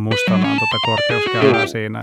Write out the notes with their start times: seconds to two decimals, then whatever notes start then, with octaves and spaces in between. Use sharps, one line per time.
0.12 B4
0.27 F#3
0.44 C#4
0.58 A5
0.72 C6
0.85 A#5
0.98 D5
1.11 G#4
1.27 F#4
1.41 A2
1.54 G4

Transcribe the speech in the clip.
mustanaan tuota korkeuskäyrää siinä,